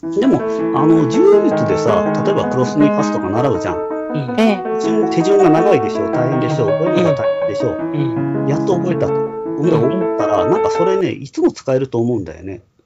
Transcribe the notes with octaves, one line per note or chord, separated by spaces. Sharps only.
E3
E4
A3
E3
A3
E3
A4
G#3
D#3
A4
G#3
D#3
G#3
B3
G#3
G#3
D#4
D#4
A4
D#4
A4
D#4
B3
B3
F#4
A3
E3
F#4
D#4
F#4
A3
A3
E4
D#3
D#3
D#3
C#5
D#4
C#5
C#5
C#5
D#4
E3
E3
C#3
G#3
E3
C#3
A3
A4
A4
E3
A3
E4
A4
D#4
A4
A4
A4